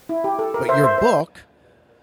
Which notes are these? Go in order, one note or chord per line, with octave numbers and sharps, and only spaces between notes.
E4
G4
A4
A#4
C5 E5
C5 E5
C5